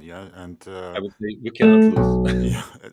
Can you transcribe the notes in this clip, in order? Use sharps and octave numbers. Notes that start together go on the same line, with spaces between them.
A3
B1